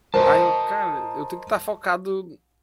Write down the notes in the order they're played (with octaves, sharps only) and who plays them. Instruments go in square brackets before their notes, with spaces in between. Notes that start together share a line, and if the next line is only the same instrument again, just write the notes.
[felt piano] A#4 C5 [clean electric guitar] D#5 A5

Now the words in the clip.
Aí eu, cara, eu tenho que estar focado